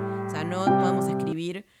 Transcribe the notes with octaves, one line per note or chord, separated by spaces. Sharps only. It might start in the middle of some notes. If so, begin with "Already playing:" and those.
Already playing: A2 G3
C3 G3 G5